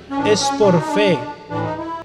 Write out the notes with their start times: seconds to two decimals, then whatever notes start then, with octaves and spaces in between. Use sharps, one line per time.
0.11 C#4
0.17 A2 E3 D4
0.39 C#4
0.61 B2 D4
0.75 D#4
0.87 D4
1.05 B2
1.49 A2 E3 D4
1.63 D#4
1.78 E4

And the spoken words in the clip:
es por fe.